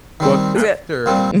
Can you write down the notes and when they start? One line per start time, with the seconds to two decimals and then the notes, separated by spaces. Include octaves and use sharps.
0.20 D#3 G3 C4
1.06 A#2 G3 C4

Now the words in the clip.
But Is it- after Mhm.